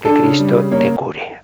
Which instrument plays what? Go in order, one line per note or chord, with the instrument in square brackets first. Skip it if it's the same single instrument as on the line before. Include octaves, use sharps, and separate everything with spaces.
[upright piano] D4 A4
C#3
G3
C#3
A#3 C#5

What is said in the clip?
que Cristo te cure.